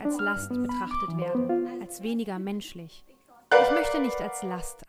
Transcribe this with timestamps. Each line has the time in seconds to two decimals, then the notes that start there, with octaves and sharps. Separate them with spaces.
0.05 D4
0.19 F6
0.36 G2
0.51 B3
0.69 B5
0.91 D6
1.08 E3
1.22 C5
1.35 B3
1.49 F4
3.51 A#4 B4 D5 F5 F#5 F#6